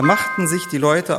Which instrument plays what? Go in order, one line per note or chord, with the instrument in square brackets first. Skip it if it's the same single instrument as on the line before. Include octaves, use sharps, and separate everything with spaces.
[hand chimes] C6 D#6 G6 C7